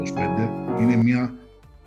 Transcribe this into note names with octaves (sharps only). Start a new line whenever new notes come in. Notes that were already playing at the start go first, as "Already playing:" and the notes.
Already playing: C#3 F#3 C#4 E4
C#3 F#3 C#4 E4 G#5
B2 F#3 A#3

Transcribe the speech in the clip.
25 είναι μια